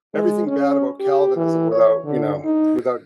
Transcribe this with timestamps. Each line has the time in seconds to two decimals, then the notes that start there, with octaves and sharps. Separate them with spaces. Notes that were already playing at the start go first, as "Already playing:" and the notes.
0.14 G#3
0.47 C#4
1.00 G4
1.37 E3
1.71 C#5
2.05 D3
2.44 D#4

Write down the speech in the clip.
everything bad about Calvinism without, you know, without